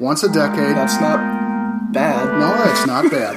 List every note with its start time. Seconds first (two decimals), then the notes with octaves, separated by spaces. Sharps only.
0.23 G#3 F4 A#4 D#5 G5
0.54 A3
0.63 G#3
0.71 A3
0.85 B3
0.97 A#3
1.08 A3
1.20 A#3
2.11 A3 D4 G4 B4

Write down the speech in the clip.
Once a decade. That's not bad. no, it's not bad.